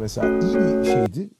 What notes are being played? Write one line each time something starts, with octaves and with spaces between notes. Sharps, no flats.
A3 C#4 F#4 A4 C#5
A3 C#4 F#4 A4 C#5
F#4 A#4 C#5 F#5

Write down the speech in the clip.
mesela iyi bir şeydi.